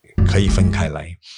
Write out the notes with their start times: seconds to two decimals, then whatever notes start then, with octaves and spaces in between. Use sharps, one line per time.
0.18 F#2
0.47 G#3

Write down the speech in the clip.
可以分开来。